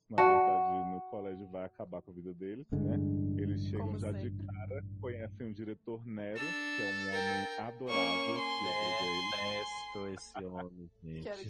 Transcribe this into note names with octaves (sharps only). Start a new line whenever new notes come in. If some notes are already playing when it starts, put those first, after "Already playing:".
F#4 D5 A5
A1 G2 D3 G#3
D4 A4 E6
A#4 G5
A#3 C#4 C#5 C#6
G#5 C6